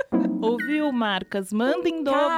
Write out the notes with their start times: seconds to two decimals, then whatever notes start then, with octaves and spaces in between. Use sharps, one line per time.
0.12 F#3 G3 A#3 C4 D#4 E4
0.59 F#6 A#6
1.67 F4 B4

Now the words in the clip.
Ouviu, marcas? Manda em dobro.